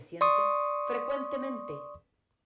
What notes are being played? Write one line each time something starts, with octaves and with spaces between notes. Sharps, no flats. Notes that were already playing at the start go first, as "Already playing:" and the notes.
D5 C6 C#6 D#6